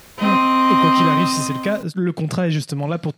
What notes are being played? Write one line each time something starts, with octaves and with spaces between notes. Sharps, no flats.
C4 D#5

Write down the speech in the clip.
Mm. Et quoi qu'il arrive, si c'est le cas, le contrat est justement là pour te